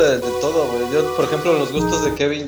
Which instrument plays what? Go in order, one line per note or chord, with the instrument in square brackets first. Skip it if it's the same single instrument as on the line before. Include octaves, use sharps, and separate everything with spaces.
[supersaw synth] F#4 B4
[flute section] D6
[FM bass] A#1 [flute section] D#4 G#4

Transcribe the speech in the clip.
de, de todo, güey. Yo, por ejemplo, los gustos de Kevin